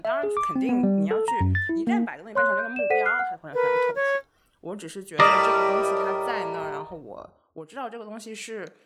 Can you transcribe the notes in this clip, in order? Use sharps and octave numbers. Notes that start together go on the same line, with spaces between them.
E5
G#4
D6
C4
B3
G3
A4
A#5
F#2
A6
E4
A#3
C#5 C6 F#6
G6
D5 E7
A4 C5 F#5 B6 D#7
F6 F#6 C7
F#5
A#4 B4
C#5
A2 G3 A#4 D5 D#5